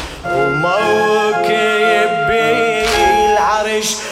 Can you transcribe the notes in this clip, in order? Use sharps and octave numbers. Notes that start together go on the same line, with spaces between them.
A#2 F3 F5
G#2 F3 G#5
A#2 F3 F5
A#2 F3
G#2 D#3
A#2 F3 G#5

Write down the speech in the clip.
وموكب بالعرش